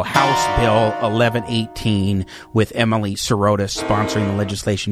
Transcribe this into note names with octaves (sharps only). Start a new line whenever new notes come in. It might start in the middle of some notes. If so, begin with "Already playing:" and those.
D#4 F4 F#4 B4 D5
A2 C3 A3 A#3 D#4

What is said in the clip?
House Bill 1118 with Emily Sirota sponsoring the legislation.